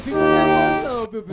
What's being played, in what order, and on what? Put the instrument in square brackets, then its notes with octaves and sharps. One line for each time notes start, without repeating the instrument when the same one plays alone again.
[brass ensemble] D#2 D#4 G4